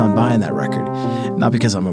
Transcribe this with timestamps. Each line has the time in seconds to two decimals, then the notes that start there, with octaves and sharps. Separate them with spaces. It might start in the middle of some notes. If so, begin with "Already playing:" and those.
Already playing: G3 D#4
0.12 C3
0.31 C3
0.49 G#3 C4
0.68 C3
0.85 C3
1.04 A#2
1.23 G3
1.41 A#2
1.60 D4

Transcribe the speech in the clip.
on buying that record, not because I'm a